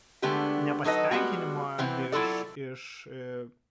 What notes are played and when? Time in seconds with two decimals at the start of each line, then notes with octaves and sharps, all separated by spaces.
0.22 D3 G#3 A3 B3 D4 G4
0.84 F#3 D#4 A4 B4 D#5
1.11 G3 G#3 B3 F#4
1.78 C3 E3 B3 C4
2.12 F#3 E4 F4 A4 D5